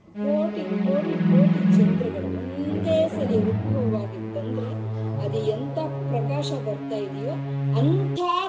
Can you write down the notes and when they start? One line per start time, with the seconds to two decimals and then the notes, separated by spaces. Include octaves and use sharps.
0.13 G#3
0.55 F#3
0.97 E3
1.79 F#2
2.21 F#2
2.63 G#2
3.04 A2
5.12 C#3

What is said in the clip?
ಕೋಟಿ ಕೋಟಿ ಕೋಟಿ ಚಂದ್ರಗಳು ಒಂದೇ ಸಲ ಉದ್ಭವವಾಗಿ ಬಂದ್ರೆ ಅದು ಎಂತ ಪ್ರಕಾಶ ಬರ್ತಾ ಇದೆಯೋ ಅಂಥ